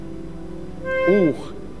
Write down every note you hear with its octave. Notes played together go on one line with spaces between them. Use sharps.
C5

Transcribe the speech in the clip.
o